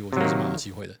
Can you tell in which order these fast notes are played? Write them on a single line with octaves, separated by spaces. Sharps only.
C3 F#3 A#3 D#3